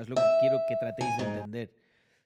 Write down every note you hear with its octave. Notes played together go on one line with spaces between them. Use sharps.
E5
G#5
G#2